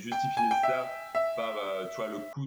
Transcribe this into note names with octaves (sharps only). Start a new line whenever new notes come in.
G5
G#5
G5
E5
E5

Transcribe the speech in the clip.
justifiait ça par euh, tu vois le coût